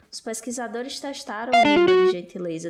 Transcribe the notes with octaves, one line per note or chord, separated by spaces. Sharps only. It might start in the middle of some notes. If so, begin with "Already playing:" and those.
F5
D4
F4
F#4